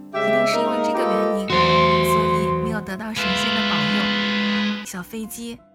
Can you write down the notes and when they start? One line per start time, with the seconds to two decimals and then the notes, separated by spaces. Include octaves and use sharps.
0.14 C#3 G#3 G4 E5
0.53 G#3 A#3 D#4 A#4
0.95 A#3 F4 G4 A4 B4 D#5
1.50 E2 F#3 F#4 C5 C6
3.17 G#3 F4 B4 E5